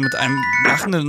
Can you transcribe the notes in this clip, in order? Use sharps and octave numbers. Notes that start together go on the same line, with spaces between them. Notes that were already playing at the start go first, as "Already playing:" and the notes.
F#6 A6
A6
B5
A6
B5
B6
F#6 C#7
B6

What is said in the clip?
mit einem lachenden